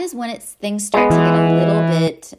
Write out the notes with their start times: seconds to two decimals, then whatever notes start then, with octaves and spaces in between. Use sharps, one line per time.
0.94 G#3 B3
1.10 E3